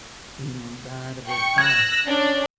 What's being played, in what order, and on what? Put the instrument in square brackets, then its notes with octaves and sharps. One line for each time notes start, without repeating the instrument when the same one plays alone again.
[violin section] G5 C#6
[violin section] E6 F#6 A#6 [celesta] G#6
[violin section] C#4 D4 D5